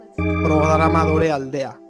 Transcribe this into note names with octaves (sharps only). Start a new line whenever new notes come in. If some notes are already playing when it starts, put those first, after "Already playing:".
F2 D#4 G#4 D6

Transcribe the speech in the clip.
programadore aldea.